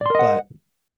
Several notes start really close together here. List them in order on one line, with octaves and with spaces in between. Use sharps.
D5 C6 A#4 D#5 F#5